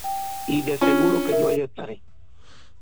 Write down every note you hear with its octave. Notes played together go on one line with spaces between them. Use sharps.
G5
C#4 D4 F4
A#4 E5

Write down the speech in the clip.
Y de seguro que yo allí estaré.